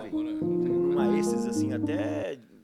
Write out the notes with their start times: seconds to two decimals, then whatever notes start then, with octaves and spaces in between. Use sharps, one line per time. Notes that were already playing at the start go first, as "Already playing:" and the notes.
0.12 D#4
0.41 F3
0.70 F3
0.98 G#3
1.26 A#3
1.55 G#2
1.83 D4